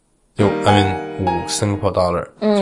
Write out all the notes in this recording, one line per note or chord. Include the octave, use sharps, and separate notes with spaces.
D#3 G3 A#3
F#5 G#5
G#5 A#5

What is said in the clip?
就 I mean 五 Singapore dollar，、嗯。